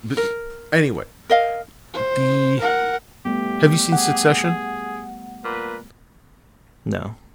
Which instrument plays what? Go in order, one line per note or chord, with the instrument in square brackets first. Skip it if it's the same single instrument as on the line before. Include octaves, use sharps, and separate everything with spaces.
[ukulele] A#4
A#4 D#5 F5
[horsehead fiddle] C5
A#4 F#5
[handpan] G3 A3 B3 [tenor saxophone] G4
[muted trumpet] G#4 [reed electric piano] F#5
[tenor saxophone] A#2 [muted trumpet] B4